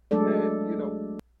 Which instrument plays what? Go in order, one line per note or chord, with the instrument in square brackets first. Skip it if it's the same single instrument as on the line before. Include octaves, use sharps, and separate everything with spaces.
[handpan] F#3 G#3 A3 D4 A4 D5